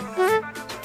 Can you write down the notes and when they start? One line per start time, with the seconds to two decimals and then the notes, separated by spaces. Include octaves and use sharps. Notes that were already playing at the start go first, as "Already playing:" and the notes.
0.17 F#4
0.28 A4